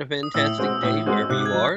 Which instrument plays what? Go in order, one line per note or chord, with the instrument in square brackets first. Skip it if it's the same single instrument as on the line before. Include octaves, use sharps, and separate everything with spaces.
[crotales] D#6
[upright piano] A2 [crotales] E6
[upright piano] G#3 C4 F#4
A2
G#3 C4 F#4
[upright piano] C3 [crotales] F#6
[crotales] G#6
[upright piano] F#3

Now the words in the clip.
a fantastic day wherever you are